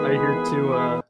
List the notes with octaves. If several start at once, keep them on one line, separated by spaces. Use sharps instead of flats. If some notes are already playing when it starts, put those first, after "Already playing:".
Already playing: D#3 G#3 B3 G#4 B4
E3 B3
G#4 B4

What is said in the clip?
I hear Tua.